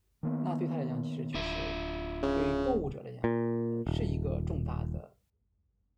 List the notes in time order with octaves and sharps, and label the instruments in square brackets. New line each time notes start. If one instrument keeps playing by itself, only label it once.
[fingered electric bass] D#3 A#3 B3
[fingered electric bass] D1 [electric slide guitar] D4 F4 E5
[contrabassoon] C#3
[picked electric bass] A#2
D#1